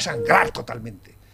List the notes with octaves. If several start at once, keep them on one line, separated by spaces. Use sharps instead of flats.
A#4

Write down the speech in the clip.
sangrar totalmente.